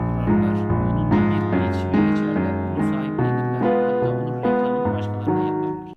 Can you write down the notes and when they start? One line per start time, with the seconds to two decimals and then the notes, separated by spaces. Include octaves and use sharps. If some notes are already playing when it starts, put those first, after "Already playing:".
Already playing: A#1
0.27 G#2 F3 G#3
0.69 A#1
1.11 G#2 F3 G#3
1.53 F#2
1.94 D#3 G#3
2.36 F#2
2.77 D#3 G#3
3.18 B2
3.61 G#3 B3 F4 B4
4.02 B2
4.43 G#3 B3 F4 B4
4.85 G#2
5.27 D#3 F#3